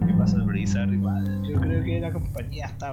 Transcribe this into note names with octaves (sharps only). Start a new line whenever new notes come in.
A2 F3 G3 G#3
G2
F2 G#2 C#3 C4